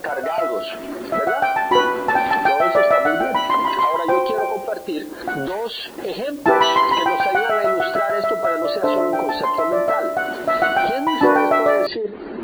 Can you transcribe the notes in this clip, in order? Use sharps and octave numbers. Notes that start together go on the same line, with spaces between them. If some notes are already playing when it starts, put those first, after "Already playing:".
F#5
E5
E5
E5
F#5
G5
A5
F#4 B4 B5
A5
G5
A5
G5
E5
D5
E5
F#5
G5
B5
C6
B5
C6
B5
F#4 C5 G5
G5
F#5
E4 G4 B4 A5
B5
C6
B5
G5
G5
F#5
E5
E5
F#5
E5
E5
E5
E5
D5
D4 A4 C5 E5
E5
G5
A5
C6
E5
D5
E5
F#5
E5
F#5
G5
B5
D4 F#4 B4 A5
G5
E5
D5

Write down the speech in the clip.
cargados, ¿verdad? Todo eso está muy bien. Ahora yo quiero compartir dos ejemplos que nos ayudan a ilustrar esto para que no sea solo un concepto mental. ¿Quién de ustedes puede decir,